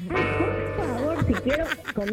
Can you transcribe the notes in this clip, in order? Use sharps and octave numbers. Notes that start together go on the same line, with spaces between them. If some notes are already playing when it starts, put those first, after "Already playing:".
G1 D3 D#4 A4 A#4 F#5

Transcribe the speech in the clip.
Ay, por favor, si quiero, con